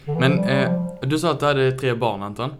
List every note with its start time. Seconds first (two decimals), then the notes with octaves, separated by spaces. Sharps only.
0.08 D3
0.15 E3
0.22 F3
0.36 G3
0.51 G3
0.65 F3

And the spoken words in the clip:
Men eh, du sa att du hade tre barn Anton.